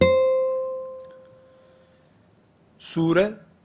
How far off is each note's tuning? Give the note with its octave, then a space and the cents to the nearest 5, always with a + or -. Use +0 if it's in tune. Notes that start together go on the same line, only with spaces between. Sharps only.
C5 -5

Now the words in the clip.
Sure